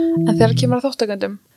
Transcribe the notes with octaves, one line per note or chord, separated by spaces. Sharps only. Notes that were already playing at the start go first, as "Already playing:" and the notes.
Already playing: E4
E3
B2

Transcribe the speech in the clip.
en þegar kemur að þáttakendum